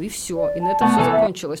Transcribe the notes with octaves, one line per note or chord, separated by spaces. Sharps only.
D5
A5
A3 B3 F#4 A5
E3 A4
E5